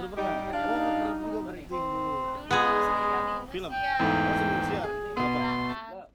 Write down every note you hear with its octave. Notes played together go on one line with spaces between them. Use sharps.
G3 D#4 G4
D4 D#4 G4 F5
C4
G#3 B3 G#4
G5
E2 G#2 A3
G#4
B2 B3 C6